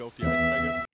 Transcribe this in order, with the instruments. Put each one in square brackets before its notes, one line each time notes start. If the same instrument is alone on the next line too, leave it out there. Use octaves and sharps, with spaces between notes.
[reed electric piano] E2 B3 [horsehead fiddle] E5